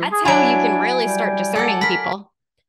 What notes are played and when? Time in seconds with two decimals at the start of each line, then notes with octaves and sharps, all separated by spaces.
0.12 G#4
0.25 F#3 D4 E4 G#5 G#6 D7
0.99 G3
1.56 A4 D5 F#5
1.81 A#4 B5 B6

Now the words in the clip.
That's how you can really start discerning people.